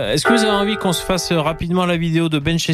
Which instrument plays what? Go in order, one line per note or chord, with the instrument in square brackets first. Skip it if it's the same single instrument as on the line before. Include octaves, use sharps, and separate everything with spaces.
[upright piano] G4 A4 E5 D#6 F6 F#6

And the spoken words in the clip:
Est-ce que vous avez envie qu'on se fasse euh, rapidement la vidéo de Ben chez